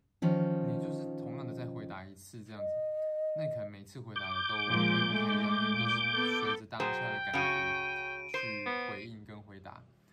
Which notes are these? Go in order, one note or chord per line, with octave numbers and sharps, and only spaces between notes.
D#3 F3 C#4 D#4
D#5
D6 G6
A#2 F3 G#3
G#3 A3
A#2
B3 A4
F#3 G#4 C5 G5
C#3 C#4 F#4 D7 D#7
C5 C7
B3